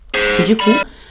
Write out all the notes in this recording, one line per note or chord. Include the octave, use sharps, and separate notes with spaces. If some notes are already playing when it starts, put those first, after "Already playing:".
G#4 C5
D5 B5